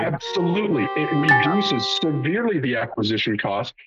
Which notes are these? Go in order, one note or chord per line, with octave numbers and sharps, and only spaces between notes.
F#4 A#4
G4 C5
G#5 A6